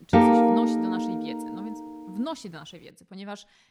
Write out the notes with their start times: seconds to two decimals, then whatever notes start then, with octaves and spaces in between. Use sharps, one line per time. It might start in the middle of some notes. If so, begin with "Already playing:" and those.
0.13 A#3 D#4 G4 A4 A#4 F5